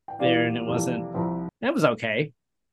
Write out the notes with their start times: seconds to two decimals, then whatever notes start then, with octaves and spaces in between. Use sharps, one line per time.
0.08 G5
0.19 E2 E3 G3 D4 D5 F5
0.67 F2 C3 E3 G3 A#3
1.14 C2 C3 F3 C4 E4